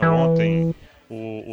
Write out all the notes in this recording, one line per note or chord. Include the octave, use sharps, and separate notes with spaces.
E3